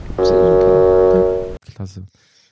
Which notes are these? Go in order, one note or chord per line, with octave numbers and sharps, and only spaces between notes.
F#2